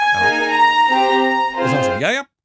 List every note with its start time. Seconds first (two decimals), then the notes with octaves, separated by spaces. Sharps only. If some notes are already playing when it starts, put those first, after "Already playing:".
Already playing: G#5
0.18 A#3 D#4 G#4
0.52 A#5
0.87 C4 G4 A#5
1.23 A#5
1.56 C4 F4 G#4 C5